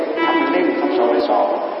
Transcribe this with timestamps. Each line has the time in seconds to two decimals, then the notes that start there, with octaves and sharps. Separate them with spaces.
0.17 E4
0.84 F#4